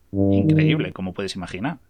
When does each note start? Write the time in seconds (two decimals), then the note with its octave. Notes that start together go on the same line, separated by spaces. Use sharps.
0.14 G2
0.43 D#3